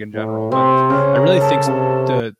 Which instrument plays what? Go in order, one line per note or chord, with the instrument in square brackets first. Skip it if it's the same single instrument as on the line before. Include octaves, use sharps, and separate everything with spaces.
[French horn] A2
[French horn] C3 [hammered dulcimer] C4
[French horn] C#3 [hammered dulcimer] C#4
[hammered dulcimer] A#4
A4
[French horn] C3 [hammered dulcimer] A4